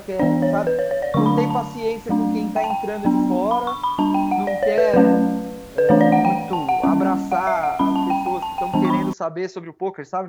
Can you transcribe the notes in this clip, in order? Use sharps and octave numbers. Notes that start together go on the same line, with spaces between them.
E3 B3 D4 D5
C#5
B4
C#5
C#5
D5
D3 F#3 A3 D4 C#6
B5
A5
A5
F#3 A3 D4
G5
A5
G5
F#3 B3 D4
B5
C#6
B5
G3 D4 A5
G5
F#5
D5
C#5
B4
F#3 A3 C#4 B4
B4
E3 A3 D4 C#5
D5
F#5
G5
A5
F#5
G3 C#4
F#5
E5
F#5
G3 C#4 B5
A5
G5
G5
A5
G5
E3 G3 B3 D4 A5
C#6
B5